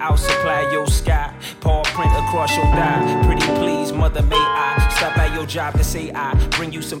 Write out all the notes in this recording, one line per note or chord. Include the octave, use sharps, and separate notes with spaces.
C#5
A5 C#6
D4 B6 E7
D3 E3 F4
A#2 D3 F#3
G3 B3 D4
A#3 A4 G#5 C6 G7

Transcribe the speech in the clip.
I'll supply your sky. Paw print across your thigh. Pretty please, mother, may I stop at your job to say I bring you some